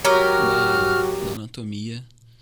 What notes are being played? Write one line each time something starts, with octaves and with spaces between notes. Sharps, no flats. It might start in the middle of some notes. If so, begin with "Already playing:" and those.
F#3 F#4 G4 A#4 C#5 F6